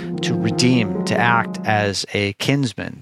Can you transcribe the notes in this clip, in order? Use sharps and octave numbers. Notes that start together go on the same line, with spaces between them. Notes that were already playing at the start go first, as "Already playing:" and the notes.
Already playing: F3 G#3 B3
D#3
F3
D#3
F3
F#3
G#3
G#3